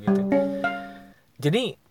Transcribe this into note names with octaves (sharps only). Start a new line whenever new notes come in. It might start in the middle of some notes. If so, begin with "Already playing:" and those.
G3
C#4
F5